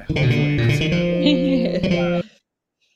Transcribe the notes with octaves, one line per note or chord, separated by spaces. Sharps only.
D#3
D3
B2
D3
A#2
D3
D#3
F3
F#3
F3